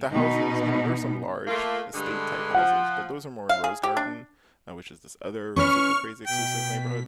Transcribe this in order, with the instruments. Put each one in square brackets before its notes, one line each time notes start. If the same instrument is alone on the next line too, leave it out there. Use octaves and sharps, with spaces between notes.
[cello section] B2 D#4
[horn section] A3 A#3 F4
G2 D3 G#3
[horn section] F3 [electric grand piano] F#5
[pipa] F5
G#4
G4
D4
[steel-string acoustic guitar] C#4 B4 C#5 [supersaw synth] C#6 F6
[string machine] B2 B6 [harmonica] G5